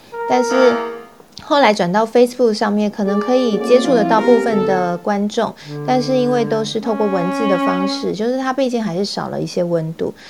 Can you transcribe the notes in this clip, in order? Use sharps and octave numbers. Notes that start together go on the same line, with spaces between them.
A#4
E2 A#3
G#4 D5
A3 A#3 C#4 F#4 G#4 D5
F3 C4 E4 F4
B3 C4 G4 G#4 A#4
G1 A4
D3
C#4